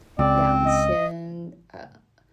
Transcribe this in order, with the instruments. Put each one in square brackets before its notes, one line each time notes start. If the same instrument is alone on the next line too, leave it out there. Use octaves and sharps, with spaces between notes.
[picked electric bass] C#2 [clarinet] C4 [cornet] D5
[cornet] D#5